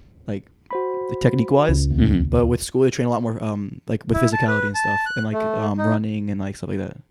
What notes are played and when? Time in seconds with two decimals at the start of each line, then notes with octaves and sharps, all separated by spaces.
0.71 F#4 C5 B5
1.69 C#2
1.91 D#2
4.14 E4
4.33 A5
4.48 B4
4.75 A5
5.06 F#6
5.33 A3
5.78 D#4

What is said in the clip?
like technique wise. Mm-hmm. But with school, they train a lot more um like with physicality and stuff, and like um running and like stuff like that.